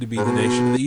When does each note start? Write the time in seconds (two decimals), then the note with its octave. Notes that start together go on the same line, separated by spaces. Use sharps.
0.17 G#2
0.25 B2